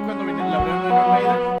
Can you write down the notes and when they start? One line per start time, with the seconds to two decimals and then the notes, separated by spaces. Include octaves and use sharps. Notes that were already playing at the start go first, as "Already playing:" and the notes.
Already playing: G#3 C#4
0.40 F#3 F#4
0.90 B3